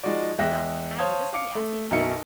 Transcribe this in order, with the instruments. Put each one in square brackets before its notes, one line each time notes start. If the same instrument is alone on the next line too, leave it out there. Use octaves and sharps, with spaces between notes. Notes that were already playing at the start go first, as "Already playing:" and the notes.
[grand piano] F3 G#3 D#4 F#4 D5
E2 G#3 E5 G5 F#6 A#6
C5 C#5 F5 A5 D#6 G#6
F5 D6 C#7
A3
B1 F#2 B2 D#4 E5 C#7